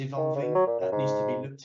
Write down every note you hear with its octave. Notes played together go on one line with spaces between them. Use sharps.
D#3
C#3
B2
F#3
A#2
F#2
G#2